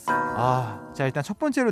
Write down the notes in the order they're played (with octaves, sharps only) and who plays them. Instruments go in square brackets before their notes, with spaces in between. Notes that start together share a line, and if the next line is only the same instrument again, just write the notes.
[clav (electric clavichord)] D#2 B2 [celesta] A#5 F6 G6 [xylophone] B5